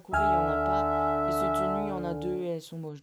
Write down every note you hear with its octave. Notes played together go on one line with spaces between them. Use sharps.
D2 D3 E5 G#5 F6